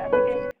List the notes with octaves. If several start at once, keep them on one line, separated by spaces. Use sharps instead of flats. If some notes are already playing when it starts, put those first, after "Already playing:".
Already playing: C#5
B4